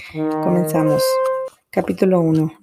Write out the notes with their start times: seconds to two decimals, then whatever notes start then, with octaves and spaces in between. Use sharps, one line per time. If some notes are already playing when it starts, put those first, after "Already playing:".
0.15 D#3
0.75 C5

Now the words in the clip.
Comenzamos. Capítulo 1.